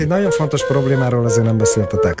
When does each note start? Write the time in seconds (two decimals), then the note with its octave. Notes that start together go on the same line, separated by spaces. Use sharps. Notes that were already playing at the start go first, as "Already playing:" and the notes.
Already playing: B4
0.13 C5
0.25 A#4 C#5
0.42 C5
0.58 B4 C5
0.75 B4
0.92 B4 C5
1.26 A#4 C5
1.60 A#4 C#5
1.70 C5
1.80 C#5
1.95 A4